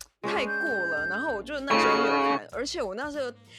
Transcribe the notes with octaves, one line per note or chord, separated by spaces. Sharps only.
G#3 C#4 D4 F4
G6
C#3 A3 D#4 F4 F5 C#6
F#4 F6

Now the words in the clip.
太过了。然后我就那时候没有看，而且我那时候